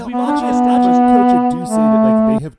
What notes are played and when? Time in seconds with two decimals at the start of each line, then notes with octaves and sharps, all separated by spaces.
0.11 B3
0.26 D4
0.40 B3
1.65 A3